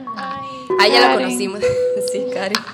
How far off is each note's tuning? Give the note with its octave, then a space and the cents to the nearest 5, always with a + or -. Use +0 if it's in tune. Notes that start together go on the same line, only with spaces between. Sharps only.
C#6 +15
F#4 +10
B4 +20